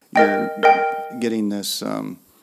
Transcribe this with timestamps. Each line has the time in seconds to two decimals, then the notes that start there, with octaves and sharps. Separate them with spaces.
0.16 A#4 D#5 G5
0.63 A#4 D#5 G5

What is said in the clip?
you're getting this um,